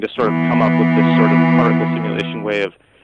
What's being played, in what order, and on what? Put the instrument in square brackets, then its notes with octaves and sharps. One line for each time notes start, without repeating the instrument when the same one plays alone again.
[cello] E3 B3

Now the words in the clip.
to sort of come up with this sort of particle simulation way of